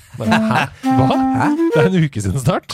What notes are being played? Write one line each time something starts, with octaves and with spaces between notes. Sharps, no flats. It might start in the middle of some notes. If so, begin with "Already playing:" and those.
A3
C4
C4
D4
E4
A#4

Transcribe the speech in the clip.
Bare, Hæ? Hva? Hæ? Det er en uke siden snart.